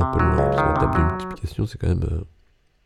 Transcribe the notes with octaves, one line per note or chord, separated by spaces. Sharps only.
C3
F#3
C#2
D#3
C3
F#3